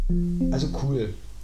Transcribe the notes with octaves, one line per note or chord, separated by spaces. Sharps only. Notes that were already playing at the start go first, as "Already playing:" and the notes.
F3
C4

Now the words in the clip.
also cool.